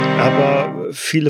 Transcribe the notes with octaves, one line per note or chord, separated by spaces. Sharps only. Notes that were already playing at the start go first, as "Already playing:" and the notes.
Already playing: C3 D#3 G3 C4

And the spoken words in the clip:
aber viele